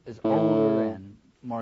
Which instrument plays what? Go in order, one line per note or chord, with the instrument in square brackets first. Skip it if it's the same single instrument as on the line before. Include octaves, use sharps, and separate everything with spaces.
[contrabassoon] A2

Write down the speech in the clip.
is older and more